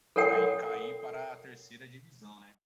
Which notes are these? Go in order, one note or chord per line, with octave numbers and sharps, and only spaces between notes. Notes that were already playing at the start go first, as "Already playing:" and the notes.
A4 A#4 C#5 F#5 G5